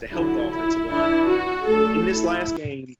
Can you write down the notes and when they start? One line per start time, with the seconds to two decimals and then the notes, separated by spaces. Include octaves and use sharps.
0.10 D3 F#3 D4 E4
0.50 E4
0.88 E3 D4 E4
1.28 F#4
1.67 F#3 A3 D4 A4
2.07 E4